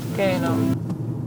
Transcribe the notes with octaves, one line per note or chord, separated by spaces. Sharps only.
A2 E3 G3 C4 E4